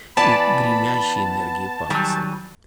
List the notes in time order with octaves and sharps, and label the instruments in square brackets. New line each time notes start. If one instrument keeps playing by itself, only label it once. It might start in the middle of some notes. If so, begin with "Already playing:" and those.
[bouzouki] E3 B4 D5 [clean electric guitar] B3 [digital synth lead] A5 [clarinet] B5
[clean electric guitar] D#3 F#3 [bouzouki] G3 G#5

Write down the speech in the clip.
и гремящей энергией пафоса.